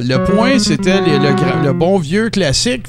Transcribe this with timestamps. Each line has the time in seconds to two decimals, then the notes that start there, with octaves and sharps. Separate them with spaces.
0.15 F#3 C#5
0.29 F#3
0.40 G3
0.54 G#3
0.66 G#3
0.79 G3
0.91 F#3 F#4
1.10 G3
1.29 G3
1.42 F3
1.54 E3
1.67 F3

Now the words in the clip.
Le point, c'était le bon vieux classique.